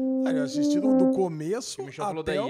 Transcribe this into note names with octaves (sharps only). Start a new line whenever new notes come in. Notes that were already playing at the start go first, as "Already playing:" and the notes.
Already playing: C4
D4
C4